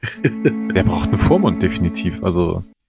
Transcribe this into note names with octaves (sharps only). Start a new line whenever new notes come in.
A3 C#4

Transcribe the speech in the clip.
der braucht einen Vormund, definitiv. Also,